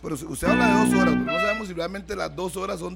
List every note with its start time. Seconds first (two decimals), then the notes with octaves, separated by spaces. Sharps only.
0.46 B1 B3 A5
0.91 G4
1.28 E5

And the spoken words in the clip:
Pero usted habla de dos horas, pero no sabemos si realmente las dos horas son